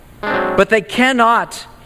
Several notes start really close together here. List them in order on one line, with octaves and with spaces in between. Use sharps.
G#3 D4 C4 F#3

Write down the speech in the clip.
But they cannot